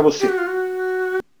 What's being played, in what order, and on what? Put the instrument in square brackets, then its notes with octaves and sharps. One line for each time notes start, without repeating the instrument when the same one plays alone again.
[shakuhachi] G4
F#4
F4
F#4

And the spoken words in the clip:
você?